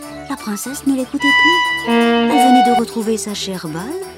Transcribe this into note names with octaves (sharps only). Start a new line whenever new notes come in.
B5
A#3
F#5